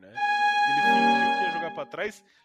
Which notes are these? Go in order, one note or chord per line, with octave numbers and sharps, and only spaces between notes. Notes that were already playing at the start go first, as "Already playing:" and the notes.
G#5
G3 A#3 C#4